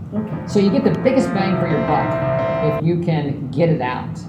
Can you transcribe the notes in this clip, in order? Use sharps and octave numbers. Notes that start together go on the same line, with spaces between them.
F2
F2
C3
F2
F2
F3
F3
C3
C2
C4
C2
C2
C2
C4